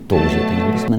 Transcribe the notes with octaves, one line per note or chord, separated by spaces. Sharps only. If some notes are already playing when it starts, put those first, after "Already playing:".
B2 F#3 A3 A5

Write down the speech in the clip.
toužit, jinak bychom